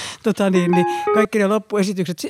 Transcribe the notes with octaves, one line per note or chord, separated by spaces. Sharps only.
F4
G#5
G#4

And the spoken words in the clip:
tota, niin, niin, kaikki ne loppuesitykset.